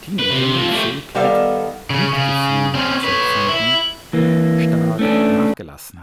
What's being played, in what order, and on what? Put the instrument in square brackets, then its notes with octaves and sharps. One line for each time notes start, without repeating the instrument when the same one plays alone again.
[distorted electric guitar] B4
C3
F3 C4
A3 G4
[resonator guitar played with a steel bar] D#3 G3 B3 A4 F5
[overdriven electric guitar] C#3
C#3
C4 C#4
B4 C#5
E4
[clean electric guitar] E3 A#3
A3 C#4 D4